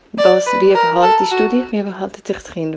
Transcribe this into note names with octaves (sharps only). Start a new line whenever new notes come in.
D5
B4
A#4
A4
F#4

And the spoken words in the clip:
Was, wie verhaltest du dich? Wie verhaltet sich das Kind?